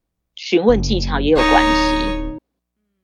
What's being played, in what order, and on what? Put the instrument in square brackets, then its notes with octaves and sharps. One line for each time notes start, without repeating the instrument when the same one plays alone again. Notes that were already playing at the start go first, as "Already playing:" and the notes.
[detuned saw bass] F#1
[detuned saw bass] D1 [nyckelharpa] D#4 C#5